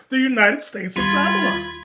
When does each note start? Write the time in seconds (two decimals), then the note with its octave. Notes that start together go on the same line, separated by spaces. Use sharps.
0.96 D#2 G3 F4 B5 C6 G#6